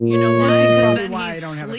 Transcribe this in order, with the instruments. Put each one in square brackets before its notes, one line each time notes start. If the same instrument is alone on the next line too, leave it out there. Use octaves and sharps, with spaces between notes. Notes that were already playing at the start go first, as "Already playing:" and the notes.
Already playing: [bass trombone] A#2
[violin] C#5
D#5